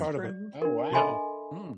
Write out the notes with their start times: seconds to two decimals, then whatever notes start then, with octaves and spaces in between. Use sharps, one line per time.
0.25 D5
0.62 D4 A#4
0.93 A4 D#5 E5 G#5 B5 C6